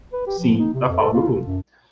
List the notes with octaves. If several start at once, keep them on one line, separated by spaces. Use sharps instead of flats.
B4
G4
F3
D#4
C3
F2
A4
F4
C3
F#2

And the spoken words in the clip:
sim, da fala do Lula.